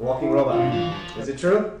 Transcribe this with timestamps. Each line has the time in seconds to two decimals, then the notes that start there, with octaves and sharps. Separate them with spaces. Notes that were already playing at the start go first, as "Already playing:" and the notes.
Already playing: C3
0.21 E4
0.51 D3 F4
0.72 E3
0.92 F3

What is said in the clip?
Walking robot. Mm. Is it true?